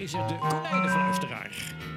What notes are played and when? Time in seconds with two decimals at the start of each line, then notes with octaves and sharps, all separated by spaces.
0.14 A2 A#5
0.42 D#3 C6
0.71 F#3 C6 E6 D7
0.87 B5 G6